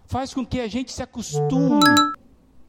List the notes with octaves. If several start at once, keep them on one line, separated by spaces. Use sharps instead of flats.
D3
E3
D4
E6 G#6
E6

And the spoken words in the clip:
faz com que a gente se acostume